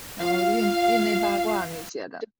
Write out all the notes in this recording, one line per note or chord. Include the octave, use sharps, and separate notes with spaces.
F4 F5